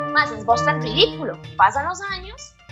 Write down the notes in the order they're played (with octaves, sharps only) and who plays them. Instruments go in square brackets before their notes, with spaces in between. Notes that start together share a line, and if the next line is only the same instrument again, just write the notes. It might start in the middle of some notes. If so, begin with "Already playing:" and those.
Already playing: [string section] D3 [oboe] D5
[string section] D#3 [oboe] D5